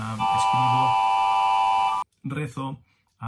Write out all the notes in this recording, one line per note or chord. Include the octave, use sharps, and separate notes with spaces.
G5 A5 B5 D6